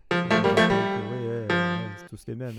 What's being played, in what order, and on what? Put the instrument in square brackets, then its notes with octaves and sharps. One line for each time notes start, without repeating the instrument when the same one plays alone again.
[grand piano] F3
F3 A3
G3 A#3
F3 A3
G3
F3